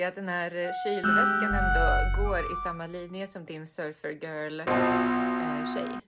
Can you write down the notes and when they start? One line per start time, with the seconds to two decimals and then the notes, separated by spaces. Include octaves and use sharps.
0.63 F#5
1.04 G#3 G4 E6 F#6 G6
1.50 F#1 F#5
2.26 D6
4.67 B1 B3 F4 F#4 C5 D#5 A5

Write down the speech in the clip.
jag att den här eh, kylväskan ändå går i samma linje som din surfer girl eh, tjej